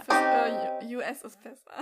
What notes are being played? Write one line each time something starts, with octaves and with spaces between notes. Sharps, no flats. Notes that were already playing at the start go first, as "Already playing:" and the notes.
C4 C#4 D#4 G4 D#5